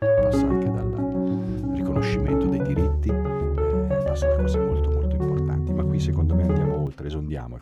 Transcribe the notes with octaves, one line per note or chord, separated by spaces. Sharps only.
A2 C#5
B1 C#5
C#4 G#4
F#3 F#4
A2
B1
C#4
F#3
A2
B1
C#4
F#3
A2 G#4
B1
C#4 A4
F#3
C#3 B4
D2 A4
D2
F#3 G#4
C#3 G#4
D2
D2 A4
F#3
C#3 C#5
D2 D5
D2 C#5
F#3 B4
C#3 A4
D2
D2
F#3
D3 F#4
E2
E2
F#3
D3
E2
E2
F#3
D3 G#4
A4